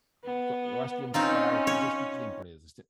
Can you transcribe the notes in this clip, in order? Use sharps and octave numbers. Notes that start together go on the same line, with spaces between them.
B3
C4 C#4 D#4 F4
C#5